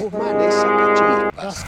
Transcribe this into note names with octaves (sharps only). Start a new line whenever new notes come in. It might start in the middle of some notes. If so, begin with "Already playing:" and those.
C2 A#2 G#3